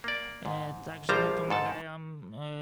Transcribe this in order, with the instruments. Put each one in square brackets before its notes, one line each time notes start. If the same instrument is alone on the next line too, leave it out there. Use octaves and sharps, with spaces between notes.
[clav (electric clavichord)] A#3 D5
G#2
A#1 F3 G3 C5 F5 A#5
G#2 A4 A5